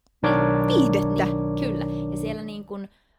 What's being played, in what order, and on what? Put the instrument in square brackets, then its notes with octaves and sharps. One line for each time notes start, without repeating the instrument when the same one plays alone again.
[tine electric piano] B1 D#3 D4 A#4 C#5 D6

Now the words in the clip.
niin. viihdettä. Niin, kyllä. Ja siellä niin kuin